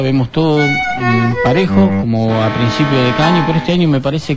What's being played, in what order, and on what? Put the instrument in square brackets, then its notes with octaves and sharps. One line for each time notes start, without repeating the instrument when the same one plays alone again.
[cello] F#5
F#4
B4
G2
[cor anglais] A3 [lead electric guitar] B3 G4 [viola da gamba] D#4
[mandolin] G#5 A5 C6